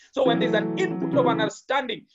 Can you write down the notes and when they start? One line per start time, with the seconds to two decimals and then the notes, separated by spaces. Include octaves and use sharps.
0.26 E3
0.33 F#3
0.41 A3
0.91 F#3
1.02 E3
1.13 C#3
1.25 E3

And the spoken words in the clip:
So when there's an input of an understanding,